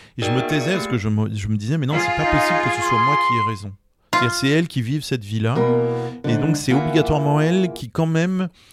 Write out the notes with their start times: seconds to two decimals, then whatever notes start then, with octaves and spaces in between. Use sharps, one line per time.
0.22 D#4 F#4 G#4 A#4 D5 G5
0.36 A#3 B3 F#4 G#4 A#4 E5
0.49 F4 G#4 C#7
0.61 D5
0.74 A3 A#3 G4 F6 C#7
1.92 F4 G#4
2.24 D#4
2.81 C6
4.13 F4
5.55 B2 E3 A#3 A#4
6.24 G#2 D3
6.70 E2 E3 A#3 F4 E5 F#5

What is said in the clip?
et je me taisais parce que je me, je me disais mais non c'est pas possible que ce soit moi qui ai raison. C'est-à-dire c'est elles qui vivent cette vie-là, et donc c'est obligatoirement elles qui quand même